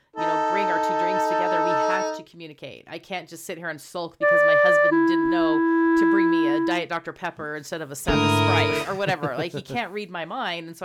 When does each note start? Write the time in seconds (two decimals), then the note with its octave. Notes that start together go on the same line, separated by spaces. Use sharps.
0.16 D#4 A4
4.22 D5
4.91 E4
8.08 G#2 D3 A3 E4 A#4 D#6